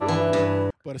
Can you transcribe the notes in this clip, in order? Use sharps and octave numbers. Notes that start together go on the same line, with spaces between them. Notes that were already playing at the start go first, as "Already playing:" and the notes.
Already playing: G2 D4 E4 D5
E3
G2